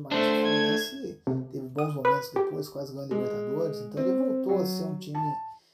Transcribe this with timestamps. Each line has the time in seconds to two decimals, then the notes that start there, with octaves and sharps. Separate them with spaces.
0.11 A3 D4 C5 E5
0.46 G#6
1.27 C3
1.79 D#6
2.05 B4
2.36 G4
3.11 G#3
3.97 C4
4.49 F#3
5.15 A5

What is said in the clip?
mas o Fluminense teve bons momentos depois, quase ganhou Libertadores, então ele voltou a ser um time